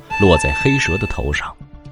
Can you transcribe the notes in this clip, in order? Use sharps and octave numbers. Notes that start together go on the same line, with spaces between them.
A5